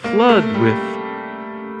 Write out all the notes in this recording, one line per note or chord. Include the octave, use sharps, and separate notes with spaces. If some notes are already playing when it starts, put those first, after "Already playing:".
A#3
A3
G3